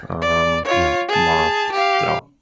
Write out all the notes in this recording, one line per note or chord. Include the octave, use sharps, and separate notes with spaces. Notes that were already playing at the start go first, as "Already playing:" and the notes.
D5
F4 C#5
G#4 A5
G4 F5